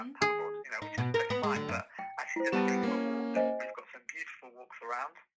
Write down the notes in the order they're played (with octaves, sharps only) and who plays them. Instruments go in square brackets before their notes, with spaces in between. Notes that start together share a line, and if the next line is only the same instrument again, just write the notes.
[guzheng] G#4
[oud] D#4
B2
A#4
B3
G#3
D3
F#2
[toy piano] G5
E4 C5
[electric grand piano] G3 B3 E7 [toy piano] G4 F#5 A5
[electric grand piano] A#3 C#4
[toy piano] C5 D#5 G#5